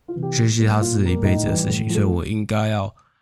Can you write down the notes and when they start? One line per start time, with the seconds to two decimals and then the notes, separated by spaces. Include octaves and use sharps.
0.08 F4
0.16 C3 E3
0.23 G4
0.37 A#2
0.59 G3 A#3
0.80 A#2 F4
1.03 G3 A#3
1.24 A2 D#4
1.46 E3 G3
1.69 A2
1.89 F3
1.95 A3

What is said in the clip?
学习它是一辈子的事情，所以我应该要。